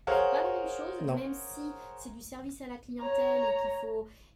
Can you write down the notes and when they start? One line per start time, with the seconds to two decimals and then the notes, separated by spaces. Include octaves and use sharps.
0.07 G#4 A#4 C5 C#5 F5 F#5
3.00 C#5 A#5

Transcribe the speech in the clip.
C'est pas la même chose, même si c'est du service à la clientèle et qu'il faut